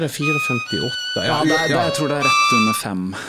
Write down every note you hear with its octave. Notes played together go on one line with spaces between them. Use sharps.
D#6
F#6
A#6 C7
C#5
D6 E6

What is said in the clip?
det 4,58? Ja, det, er- det, ja. jeg tror det er rett under fem.